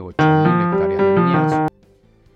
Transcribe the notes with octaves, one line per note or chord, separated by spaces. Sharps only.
D#3
F3
G3
G3
F3
D#3
D#3